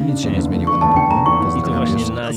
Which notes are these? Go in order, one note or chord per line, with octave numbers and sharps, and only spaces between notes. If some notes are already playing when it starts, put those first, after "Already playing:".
Already playing: C#3
D4
E2
D3
A3
D4 C#6
E2 A5
D3 G5
A3 A#5
E2 C#6
E2
E3
A#3
E2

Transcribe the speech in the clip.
Nic się E, nie zmieniło na pewno. I Pozdrawiam to właśnie na raz.